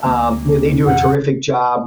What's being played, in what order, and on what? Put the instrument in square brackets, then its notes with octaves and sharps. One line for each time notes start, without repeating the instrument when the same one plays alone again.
[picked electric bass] D2 A#3
[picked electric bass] E2 A#2 D#3 [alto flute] F#5